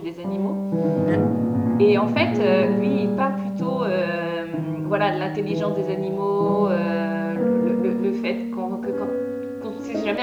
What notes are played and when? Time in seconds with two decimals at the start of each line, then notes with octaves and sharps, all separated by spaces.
0.24 G3
0.72 E3
0.84 D#3
0.96 B2
1.08 G#2
1.19 A#2
1.31 B2
1.42 A#2
1.55 B2
1.66 A#2
2.16 A#2
2.31 G#3
2.48 G3
2.63 G3
3.59 E3
4.53 D#3
5.50 E3
6.40 E3
6.45 G3
7.36 B3
7.40 A#3
8.83 B3
8.92 C#4
9.02 B3
9.79 C#4
9.95 D#4